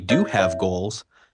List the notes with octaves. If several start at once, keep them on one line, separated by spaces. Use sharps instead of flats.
E4 A#4 C#5 D#5
C#5 E5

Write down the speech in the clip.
do have goals,